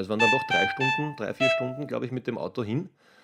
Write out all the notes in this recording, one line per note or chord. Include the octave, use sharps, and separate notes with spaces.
A5
G5
A5
E5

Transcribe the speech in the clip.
Es waren dann doch drei Stunden, drei, vier Stunden, glaube ich, mit dem Auto hin